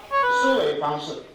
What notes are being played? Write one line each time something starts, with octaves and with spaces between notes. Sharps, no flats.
C#5
B4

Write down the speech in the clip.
思维方式。